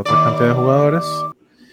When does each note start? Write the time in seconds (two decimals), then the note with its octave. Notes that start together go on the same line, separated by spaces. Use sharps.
0.05 D#2 D5